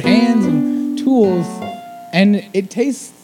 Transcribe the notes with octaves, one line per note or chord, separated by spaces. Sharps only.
B3 F#4 A4 B4
D4
F#3 A3
F5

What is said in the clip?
hands and tools, and it tastes